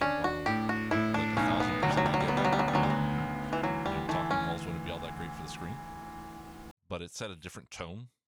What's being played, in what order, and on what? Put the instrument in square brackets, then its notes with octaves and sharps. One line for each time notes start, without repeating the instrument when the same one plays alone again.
[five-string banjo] C#4 [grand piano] D4
[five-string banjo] F#4
[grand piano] A2 [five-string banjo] G4
[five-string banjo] F#4
[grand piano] A2 [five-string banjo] E4
[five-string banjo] D4
[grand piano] B1 [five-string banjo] C#4
[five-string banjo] B3
[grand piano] D2 [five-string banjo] F#3
[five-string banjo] G3
F#3
G3
F#3
G3
[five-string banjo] F#3 [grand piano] B3
[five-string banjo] G3
F#3
G3
F#3
G3
[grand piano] D2 [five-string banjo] F#3
[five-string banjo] G3
F#3
[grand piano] D2
[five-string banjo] E3
[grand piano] E3 [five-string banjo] F#3
[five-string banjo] G3
[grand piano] E3 [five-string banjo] A3
[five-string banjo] C#4